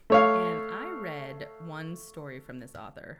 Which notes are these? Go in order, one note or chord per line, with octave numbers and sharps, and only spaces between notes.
A3 C#5 F5